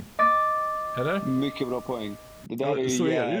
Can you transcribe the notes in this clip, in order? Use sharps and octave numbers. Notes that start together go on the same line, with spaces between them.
D#5 D6 A6